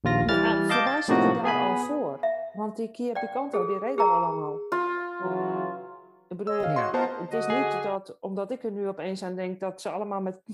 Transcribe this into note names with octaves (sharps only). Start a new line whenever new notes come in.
A#1 D#2 F4 A#6
E3 G3 F6 A6
D#5 F5 A5 D6 G6
A6
A2 C3 F3 A#3 D#4 F#4
B3 G#4 G#5 B5
E5
D5 G5
G#4 A4
G#4 A#4 A#5
F4
C#3 E3 F#3
G#4 C#5 D#5 E6
F5
F#4 C6
B3 F4 A#4 C5 D#5 A5
D3 F#4 D#5
G#4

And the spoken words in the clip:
Nou, voor mij zit hij daar al voor. Want die Kia Picanto, die reed daar al lang al. Ik bedoel, het is niet dat, omdat ik er nu opeens aan denk, dat ze allemaal met,